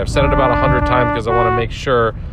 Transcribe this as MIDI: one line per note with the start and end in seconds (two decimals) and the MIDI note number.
0.15 0.77 62
0.81 1.16 62
1.29 1.59 66